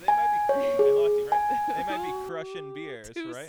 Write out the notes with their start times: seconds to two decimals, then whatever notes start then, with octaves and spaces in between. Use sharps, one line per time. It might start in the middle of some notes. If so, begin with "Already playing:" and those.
0.08 G#5
0.49 C#5
0.79 G#4
1.32 G#5